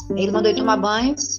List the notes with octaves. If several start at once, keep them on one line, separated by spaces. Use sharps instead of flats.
G3
F4
C4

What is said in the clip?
Aí ele mandou eu tomar banho